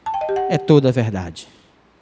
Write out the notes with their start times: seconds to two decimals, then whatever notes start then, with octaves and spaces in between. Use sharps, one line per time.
0.06 A5
0.14 G5
0.21 D#5
0.29 G4
0.36 F#5